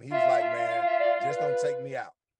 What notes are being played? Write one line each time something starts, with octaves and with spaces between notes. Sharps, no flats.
F4 E5
F4
F5
E5
D5
B4